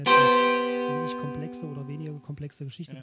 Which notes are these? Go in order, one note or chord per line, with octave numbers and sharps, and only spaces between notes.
B3 G4 C5